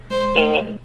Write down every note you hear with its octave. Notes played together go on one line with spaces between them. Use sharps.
G#3 C5
A3
G#3